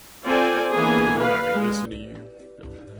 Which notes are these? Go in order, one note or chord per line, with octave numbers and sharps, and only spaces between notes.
C4 F4 A4 C5 D5 G#5
D3 E3 A#3 B3 G#4 G#5
B4 F5
G#3